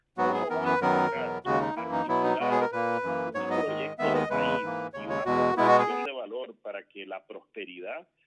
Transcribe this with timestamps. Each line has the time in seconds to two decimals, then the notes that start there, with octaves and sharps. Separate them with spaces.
0.18 G#2 F#3 B3 F#4
0.33 G#4
0.50 F#2 E3 B3 A#4
0.65 B4
0.81 F#2 D#3 F#3 B3 A#4
1.13 E2 B2 F#3 B3
1.44 D#2 C#3 G#3 F#4
1.60 D#4
1.77 F#2 E3 A#3 E4
1.92 D#4
2.08 B2 F#3 B3 E4
2.24 D#4
2.40 B2 G#3 B3 F#4
2.51 G#4
2.61 A#4
2.72 A#2 A#3 B4
3.03 F#2 E3 A#3
3.35 G#2 F#3 B3 C#5
3.51 D#5
3.66 G#2 D#3 G#3
3.98 D#2 D#3 G#3 B3 E5
4.14 D#5
4.30 E2 C#3 G#3 B4
4.63 G#2 E3 A#3
4.94 D#2 C#3 G#3 C#5
5.09 C#5
5.25 E2 B2 G#3 F#4
5.57 B2 G#3 B3 E4
5.68 F#4
5.79 G#4
5.89 B3